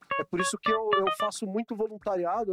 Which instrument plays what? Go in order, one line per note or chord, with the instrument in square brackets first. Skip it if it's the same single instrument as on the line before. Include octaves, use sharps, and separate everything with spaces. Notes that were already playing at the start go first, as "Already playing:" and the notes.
[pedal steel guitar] C#5
C#5
D5
D5
D#5
D5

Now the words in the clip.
é por isso que eu, eu faço muito voluntariado.